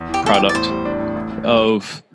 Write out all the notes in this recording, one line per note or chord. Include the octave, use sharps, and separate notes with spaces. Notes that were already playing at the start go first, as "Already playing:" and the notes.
Already playing: E2
E3
G4
G3 A4
G4
E2
D5
A2 C5
G3
D4
A2
A1
A2
G3